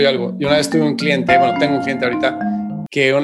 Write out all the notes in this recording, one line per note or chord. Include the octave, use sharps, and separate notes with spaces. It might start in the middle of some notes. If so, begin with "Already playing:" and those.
Already playing: A#3
F#3
C#4
A#3
F3
F4 F5
C#4
A#3
D#4
G#3
D#3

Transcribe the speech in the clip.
yo algo. Yo una vez tuve un cliente, bueno, tengo un cliente ahorita que